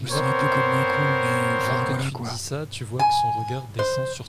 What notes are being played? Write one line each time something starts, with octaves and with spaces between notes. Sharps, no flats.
B3 C4 A#4 C5 C#5
G#5
C5